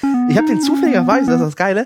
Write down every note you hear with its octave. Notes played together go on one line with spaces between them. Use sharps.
C#4
B3
D#4
C#4
B3
C#4
B3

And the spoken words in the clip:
Ich habe den zufälligerweise, das ist das Geile.